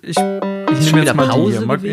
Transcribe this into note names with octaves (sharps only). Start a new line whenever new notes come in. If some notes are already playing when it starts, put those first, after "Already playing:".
G3 F#5
G3
D#4
D#4
C4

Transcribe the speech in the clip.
ich, ich nehme jetzt mal Pause die hier.